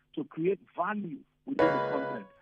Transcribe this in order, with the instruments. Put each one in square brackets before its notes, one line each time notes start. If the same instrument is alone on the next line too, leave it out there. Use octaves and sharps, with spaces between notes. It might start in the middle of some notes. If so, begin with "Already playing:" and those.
[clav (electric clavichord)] C#2 A#3 [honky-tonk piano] B4 [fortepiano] C#5